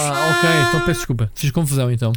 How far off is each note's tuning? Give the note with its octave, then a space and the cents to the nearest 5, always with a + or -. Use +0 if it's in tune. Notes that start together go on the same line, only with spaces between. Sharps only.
F4 -5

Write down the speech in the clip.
Ah, ok, então peço desculpa, fiz confusão então.